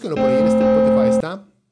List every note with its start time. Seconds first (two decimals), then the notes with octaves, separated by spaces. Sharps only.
0.16 A3 C4
0.39 A3
0.61 A3 C4
0.83 A3